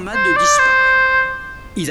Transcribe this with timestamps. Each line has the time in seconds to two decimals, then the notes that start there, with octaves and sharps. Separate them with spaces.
0.14 C5
0.36 D5
0.59 C5